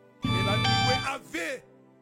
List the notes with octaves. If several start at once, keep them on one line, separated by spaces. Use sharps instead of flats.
E1 G2 A#2 C4 A4 D6
G5